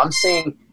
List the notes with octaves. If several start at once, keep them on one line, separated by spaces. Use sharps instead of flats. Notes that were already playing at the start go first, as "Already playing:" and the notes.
C6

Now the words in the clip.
I'm saying